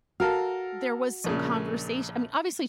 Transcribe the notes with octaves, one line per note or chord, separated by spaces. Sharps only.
F#4 A4 A#4 F5
A#1 A#2 C#3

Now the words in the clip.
there was some conversation. I mean, obviously,